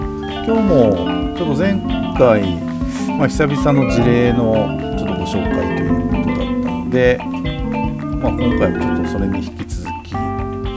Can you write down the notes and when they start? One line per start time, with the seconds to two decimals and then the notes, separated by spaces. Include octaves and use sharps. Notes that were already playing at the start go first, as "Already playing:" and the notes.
0.23 G5
0.36 F5
0.49 C4 E5
0.68 C4
0.88 F3
1.06 D4 F5
1.26 D4
1.46 A3
1.64 F3 F5
1.84 C4
1.94 E5
2.03 F3
2.16 F5
2.23 B3 E5
2.42 E3
2.61 B3
2.81 C4
2.99 G3
3.19 G3
3.38 G3
3.57 C4
3.69 B4
3.75 G3 C5
3.82 D5
3.89 E5
3.96 D3 F5
4.15 D3
4.26 G5
4.35 C4
4.54 D3 F5
4.69 D3 E5
4.84 F5
4.93 G3 E5
5.12 F3 F5
5.32 A3 E5
5.45 A4
5.51 C4 G4
5.62 B4
5.70 E3 A4
5.90 B3
6.09 G3
6.28 B3 B4
6.47 B3
6.68 F3
6.86 F3
7.06 F3
7.26 C4
7.44 D3 B4
7.64 A3
7.84 D3
8.03 D4
8.21 D4
8.39 B3 B4
8.51 A4
8.60 F3 G4
8.75 F4
8.80 B3
8.89 F4
8.99 B3 G4
9.18 G3